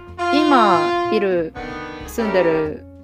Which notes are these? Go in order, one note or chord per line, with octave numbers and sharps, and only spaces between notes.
F4
D3 D#3 B3
G3 A3 C#4 G4 A#4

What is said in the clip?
今いる住んでる